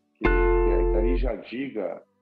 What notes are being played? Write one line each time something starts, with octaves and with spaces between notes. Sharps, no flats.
F1 F4 A4 F#6